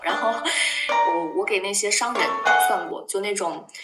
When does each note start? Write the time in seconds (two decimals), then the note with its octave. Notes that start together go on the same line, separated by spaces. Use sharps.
0.09 D4
0.89 D5 A#5
2.15 A4 C#5
2.45 F#3 G#4 A4 F#5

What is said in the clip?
然后我我给那些商人算过，就那种